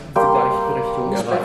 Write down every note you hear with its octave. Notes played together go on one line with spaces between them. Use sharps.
G3 A#3 G5 C6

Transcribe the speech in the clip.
diese Gleichberechtigung Nicht erreicht?